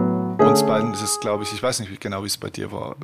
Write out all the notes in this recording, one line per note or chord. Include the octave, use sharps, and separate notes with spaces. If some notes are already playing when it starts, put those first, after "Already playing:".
Already playing: A2 F#3 B3
D3 A3 C#4 G#4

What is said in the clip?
uns beiden ist es, glaube ich, ich weiß nicht genau, wie es bei dir war.